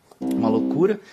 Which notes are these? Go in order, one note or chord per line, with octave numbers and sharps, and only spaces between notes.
C2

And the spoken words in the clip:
uma loucura.